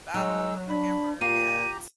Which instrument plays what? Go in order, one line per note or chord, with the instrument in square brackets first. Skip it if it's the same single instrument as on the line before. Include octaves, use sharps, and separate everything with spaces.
[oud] F#3 [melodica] G#3 D#4 E6
[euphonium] D4 [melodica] B5
[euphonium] A#2 [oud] F4 [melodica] G4 A#5 [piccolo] D#7